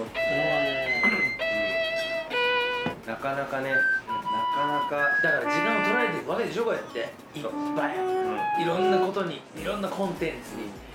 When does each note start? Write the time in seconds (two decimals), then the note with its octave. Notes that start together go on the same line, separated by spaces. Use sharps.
0.14 E5
0.89 C7
1.39 E5
2.30 B4
3.72 G6
4.08 B5
4.24 B5
4.98 G#6
5.43 D4
7.53 D4
7.95 F#4
8.39 G#5
8.76 F#4